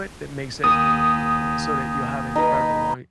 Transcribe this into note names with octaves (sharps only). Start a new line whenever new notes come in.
D#2 D#6
D#4 B4